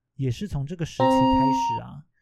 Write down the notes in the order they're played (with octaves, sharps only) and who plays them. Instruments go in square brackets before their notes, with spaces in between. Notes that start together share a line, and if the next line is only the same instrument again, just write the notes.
[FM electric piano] C4 [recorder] A#5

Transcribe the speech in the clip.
也是从这个时期开始啊，